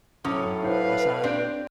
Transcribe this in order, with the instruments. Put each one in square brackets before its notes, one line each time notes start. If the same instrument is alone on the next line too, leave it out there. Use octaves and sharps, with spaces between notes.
[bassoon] A2 [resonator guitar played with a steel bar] F#3 C#4 [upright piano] A4 D6 D#6
[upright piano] E4 C5 F#5 [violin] B4 F5
[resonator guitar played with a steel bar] C4 D4 G4 [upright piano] D5